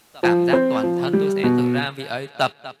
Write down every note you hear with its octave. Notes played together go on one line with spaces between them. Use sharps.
F3
C4
F3
G3
B2